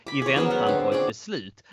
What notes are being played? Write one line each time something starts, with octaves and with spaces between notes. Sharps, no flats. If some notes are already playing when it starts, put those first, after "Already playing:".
B5 D6
G#4 C#5
F#3 B3 C#4 A#4
B3 F#5
D3 C4
C#4 D4 G#4 D5